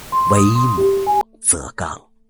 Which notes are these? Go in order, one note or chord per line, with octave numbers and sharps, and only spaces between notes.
C6
D#6
C6
G4
G#5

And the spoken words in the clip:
为母则刚，